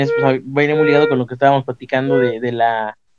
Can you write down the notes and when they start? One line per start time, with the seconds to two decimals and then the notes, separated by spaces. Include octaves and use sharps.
0.04 A#4
0.72 A#4
2.08 B4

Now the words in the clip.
es, pues, viene muy ligado con lo que estábamos platicando de, de, la,